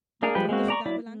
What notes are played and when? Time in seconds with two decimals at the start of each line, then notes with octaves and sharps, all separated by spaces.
0.23 A#3 D4 G#4 A#4
0.35 F3 G3 G#3 B4 G5
0.49 G#3 A#3 C4 F#4
0.68 D5 A#5 C#6
0.86 F#3 E4 D5